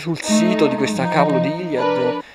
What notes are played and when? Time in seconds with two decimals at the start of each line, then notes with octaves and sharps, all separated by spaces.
0.23 A3 D#4
0.96 F3 D#4
1.77 D4 A#4 B4